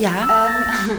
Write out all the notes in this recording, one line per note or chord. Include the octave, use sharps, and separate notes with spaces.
E6
E6 A6 A#6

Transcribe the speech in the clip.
Ja. Ähm,